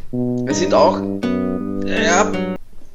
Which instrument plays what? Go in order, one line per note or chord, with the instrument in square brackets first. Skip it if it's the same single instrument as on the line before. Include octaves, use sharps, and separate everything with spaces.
[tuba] B2
[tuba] G2 [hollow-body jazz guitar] D#4
[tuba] F#2 [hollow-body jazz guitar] B3
[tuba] G2
[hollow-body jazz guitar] A3
F#3